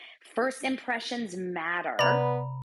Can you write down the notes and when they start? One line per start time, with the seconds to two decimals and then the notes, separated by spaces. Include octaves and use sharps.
1.99 C3 B3 D5 A#5 B5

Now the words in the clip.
First impressions matter.